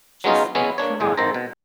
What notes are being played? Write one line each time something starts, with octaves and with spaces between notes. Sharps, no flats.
F#3 G#3 B3 C#4 D#4 F4
E3 G#3 B3 C#4 E4
A#3 D4 C#5
G1 A2 G#3 G#4
G#1 D#3 A4 C5 A#5
B2